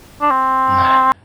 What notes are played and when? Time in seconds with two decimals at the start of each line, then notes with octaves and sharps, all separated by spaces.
0.21 D4
0.31 C4